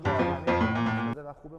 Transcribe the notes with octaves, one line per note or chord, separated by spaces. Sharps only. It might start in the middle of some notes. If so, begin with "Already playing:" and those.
G2 G3
F2 F3
F2 F3
A2
A#2
A2
A#2